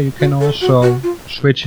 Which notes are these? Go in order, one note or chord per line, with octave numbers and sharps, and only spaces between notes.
F#4
A4
F#4
F#4
F4